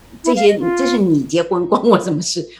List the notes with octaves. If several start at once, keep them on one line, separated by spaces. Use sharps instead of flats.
E4
F5
D#5
F4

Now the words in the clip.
这些？这是你结婚关我什么事？